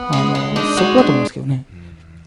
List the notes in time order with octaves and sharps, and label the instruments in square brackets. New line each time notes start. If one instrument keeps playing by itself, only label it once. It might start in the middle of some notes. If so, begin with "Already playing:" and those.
Already playing: [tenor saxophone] B3
[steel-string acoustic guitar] G#3
G#3
[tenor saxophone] D4 [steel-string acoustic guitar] D#4
[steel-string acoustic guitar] G#3 [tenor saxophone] F#4
[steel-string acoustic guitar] D4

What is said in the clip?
あのそこだと思いますけどね。